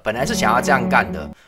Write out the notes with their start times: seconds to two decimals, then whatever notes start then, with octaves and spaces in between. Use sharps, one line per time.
0.16 D2 F#3